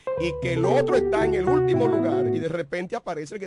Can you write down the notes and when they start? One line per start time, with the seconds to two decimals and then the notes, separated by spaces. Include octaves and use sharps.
0.07 C5
0.17 D2 B4
0.43 C3
0.56 A4
0.64 G4
0.69 B3 A4
0.89 F#4
0.95 D2 G4
1.16 E4
1.21 D2 F#4
1.47 C3 F#4
1.74 A2 E4
1.85 F#4
1.93 E4
1.99 B3
2.12 F#4
2.25 A2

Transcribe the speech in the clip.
y que el otro está en el último lugar y de repente aparece el que